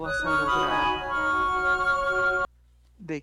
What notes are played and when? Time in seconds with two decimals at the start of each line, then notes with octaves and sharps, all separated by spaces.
0.05 C#5 D#6 F#6
0.21 D#4
0.26 C#6 F6
0.37 C#5
0.47 F#4 B5 D#6
0.68 D#4 G#5 B5
0.83 F#4
0.99 C#5
1.09 C#6 F6
1.15 D#4
1.30 F#4
1.46 F#4
1.62 C#5
1.77 C#5
1.92 C#5
2.07 F#4
2.23 F#4